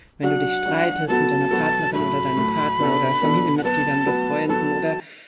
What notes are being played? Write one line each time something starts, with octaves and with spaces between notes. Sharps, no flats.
F#3 D4 F#4 F#5
F#3 D4 F#4
B2 F#3 B3 F#4 A4 A5
B2 F#3 B3 F#4 A4
A2 F#3 A3 B5
A2 F#3 A3
B2 B3 D4 A4
B2 B3 D4 A4
F#5
F#3 B3 F#4 B4 A5
F#3 B3 F#4 B4
F#3 B3 F#4 A4 A5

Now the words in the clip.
Wenn du dich streitest mit deiner Partnerin oder deinem Partner oder Familienmitgliedern oder Freunden oder